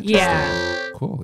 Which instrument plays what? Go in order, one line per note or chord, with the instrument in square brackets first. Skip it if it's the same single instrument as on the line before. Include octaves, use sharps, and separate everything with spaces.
[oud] F2 [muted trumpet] G4 [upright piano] C#5